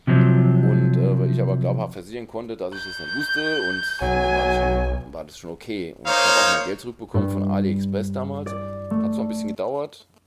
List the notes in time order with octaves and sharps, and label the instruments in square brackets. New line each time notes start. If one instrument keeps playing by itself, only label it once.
[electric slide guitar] C3 F3 F#3 C4
[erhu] G6
[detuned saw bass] B1 [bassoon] F#3 [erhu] G#5
[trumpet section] A#3 D#4 C5 C#5 F5
[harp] G2
D5
A3